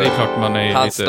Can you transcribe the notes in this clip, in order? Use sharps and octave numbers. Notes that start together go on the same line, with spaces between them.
E2 G3 D4 A4 C5 G5